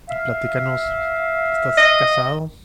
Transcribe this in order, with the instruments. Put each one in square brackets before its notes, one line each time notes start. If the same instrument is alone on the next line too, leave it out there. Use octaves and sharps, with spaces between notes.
[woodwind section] E5 F5
[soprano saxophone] D#5